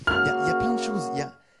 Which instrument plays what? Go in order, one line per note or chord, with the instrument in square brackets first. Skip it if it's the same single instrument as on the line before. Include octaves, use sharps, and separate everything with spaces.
[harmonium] C#3 A#3 F#4 [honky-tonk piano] F6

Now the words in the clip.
Il y a, plein de choses, il y a